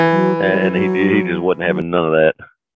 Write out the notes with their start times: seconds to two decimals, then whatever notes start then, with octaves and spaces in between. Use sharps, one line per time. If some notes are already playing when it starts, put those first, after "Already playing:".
Already playing: E3
0.11 F#3
0.42 F#3
0.51 G3
0.60 F#3
0.73 F#3
1.63 F#3